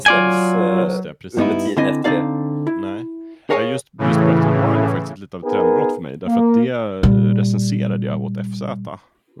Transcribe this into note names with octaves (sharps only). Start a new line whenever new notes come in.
F#3 F4 D5 G#5
G2 B3 D#4 E4
D3 C4 E4 D#5 G#5
D3 C4 D#4 D5 F5
E4
G#4 A#4 C#5 F5 G#5
A2 C#3 E3
B3 D#4 G#4 A#4
A#3
A#2 G3